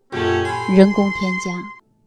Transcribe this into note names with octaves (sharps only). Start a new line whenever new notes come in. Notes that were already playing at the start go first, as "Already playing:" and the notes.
A#1 F#2 C#4 G4 A4
G#5 B5 C6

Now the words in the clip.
人工添加。